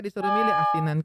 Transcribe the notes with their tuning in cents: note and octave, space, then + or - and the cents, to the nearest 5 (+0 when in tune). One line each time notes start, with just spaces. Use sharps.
D5 +35 G#5 +0